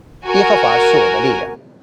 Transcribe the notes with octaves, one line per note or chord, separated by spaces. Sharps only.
F#4 A#4 G#5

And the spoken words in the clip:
耶和华是我的力量。